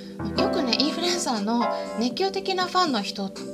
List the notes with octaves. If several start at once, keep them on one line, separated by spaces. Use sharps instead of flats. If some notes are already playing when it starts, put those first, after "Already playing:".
E2
C4 E4 F#4 C5 D5 E5
D5 E5 F5 G#5 B5 C6